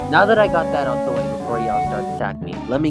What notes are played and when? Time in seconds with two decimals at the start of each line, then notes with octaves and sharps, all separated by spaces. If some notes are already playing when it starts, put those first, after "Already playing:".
Already playing: B3
0.38 C#4
1.45 F#4